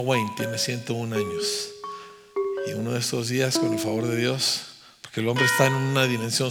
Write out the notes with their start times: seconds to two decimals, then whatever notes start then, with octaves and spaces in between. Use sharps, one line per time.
0.14 B5
0.40 C#5
1.16 G#4
1.84 C#6
2.36 G4
2.57 C#5
3.55 E4
5.36 A#4 B4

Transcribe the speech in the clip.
Wayne, tiene 101 años. Y uno de estos días, con el favor de Dios, porque el hombre está en una dimensión